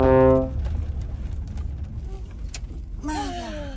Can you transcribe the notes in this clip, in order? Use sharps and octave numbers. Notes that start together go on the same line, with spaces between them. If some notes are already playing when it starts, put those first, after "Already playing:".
Already playing: C3